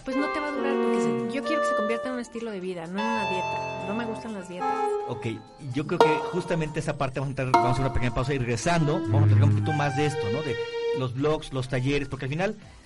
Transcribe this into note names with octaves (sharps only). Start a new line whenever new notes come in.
G4 C5
A#3 F#4
D5
C#5 A5 B5
F2 C3
C4 G#4 A4 G#5
A#4
F4 A#5
E4
G#2
G5
A#4